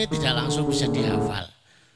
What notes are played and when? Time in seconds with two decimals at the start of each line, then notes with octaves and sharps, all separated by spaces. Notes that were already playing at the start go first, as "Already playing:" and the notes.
Already playing: D3
0.11 D#3
0.35 D3
0.48 D3
0.66 C#3
0.85 A#2
0.97 A2
1.09 G#2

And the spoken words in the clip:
ini tidak langsung bisa dihafal.